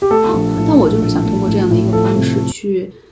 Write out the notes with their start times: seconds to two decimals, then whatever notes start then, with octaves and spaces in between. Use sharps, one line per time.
0.02 G4
0.11 A3 A4
0.33 A#1
0.56 A2
0.79 A#1
1.02 A#1
1.25 A3
1.47 A2
1.71 A2
1.93 F3 A4
2.16 C3